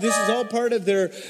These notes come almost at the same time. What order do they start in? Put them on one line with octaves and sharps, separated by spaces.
D#5 D5 G#5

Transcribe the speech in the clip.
This is all part of their